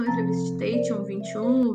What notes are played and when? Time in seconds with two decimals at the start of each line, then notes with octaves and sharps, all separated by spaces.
0.06 C3 F3 C4 A5 A#5 A6
0.29 A4
0.72 A#4 C5 D5
1.20 E5
1.43 C5